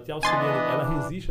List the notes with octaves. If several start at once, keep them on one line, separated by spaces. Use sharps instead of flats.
E3 B3 D4 D#5 G#5 C6 A6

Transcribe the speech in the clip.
te auxilia, ela resiste